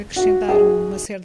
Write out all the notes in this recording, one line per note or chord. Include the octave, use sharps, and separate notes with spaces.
F#4
G#4